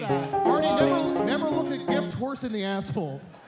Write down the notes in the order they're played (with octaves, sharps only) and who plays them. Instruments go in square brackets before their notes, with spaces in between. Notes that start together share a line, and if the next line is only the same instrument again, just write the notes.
[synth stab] C#3 [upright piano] G#4 G#5
[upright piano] G4 G5
[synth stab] F3 G#3
[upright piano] D#4 D#5
[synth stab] C#3 [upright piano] C#4 C#5
[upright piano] F4
[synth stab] F3 G#3 [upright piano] F4
[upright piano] D#4
[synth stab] C#3 [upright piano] F4
[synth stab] F3 G#3 [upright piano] F4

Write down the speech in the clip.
that. Arnie, Arnie. never never look a gift horse in the asshole.